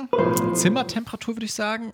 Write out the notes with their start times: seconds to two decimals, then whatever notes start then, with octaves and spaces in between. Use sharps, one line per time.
0.13 B4
0.18 B1 A2 F3 C5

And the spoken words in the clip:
Zimmertemperatur, würde ich sagen.